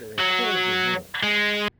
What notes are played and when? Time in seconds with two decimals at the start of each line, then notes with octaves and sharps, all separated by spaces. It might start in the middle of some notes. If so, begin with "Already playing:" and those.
0.18 F#3
1.23 G#3